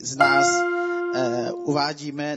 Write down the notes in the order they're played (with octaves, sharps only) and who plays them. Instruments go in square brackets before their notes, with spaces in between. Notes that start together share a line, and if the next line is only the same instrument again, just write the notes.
[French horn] F4 [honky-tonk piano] F5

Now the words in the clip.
z nás eh, uvádíme